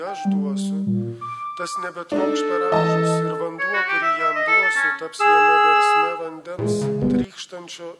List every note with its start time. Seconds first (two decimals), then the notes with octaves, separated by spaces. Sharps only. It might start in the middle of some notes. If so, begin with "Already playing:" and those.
0.06 G5
0.25 G3
0.86 A#2
1.21 D6
2.12 D4 D#4 A4
2.72 E3 D#5 A5
3.59 C#5
3.74 F#4
3.89 G4
4.03 E5
4.20 E5
4.36 D#5
4.48 A4
4.63 A5
4.77 C#4
5.20 G#4 E6
6.59 A#2 E3 G#3
6.81 C#3
7.02 G1 B2 G3 B3